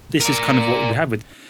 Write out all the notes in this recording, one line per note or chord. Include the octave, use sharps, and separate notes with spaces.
A#4 D5